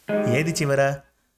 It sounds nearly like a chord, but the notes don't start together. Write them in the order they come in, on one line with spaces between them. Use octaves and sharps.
G#3 D#4 G3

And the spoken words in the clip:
ఏది చివరా?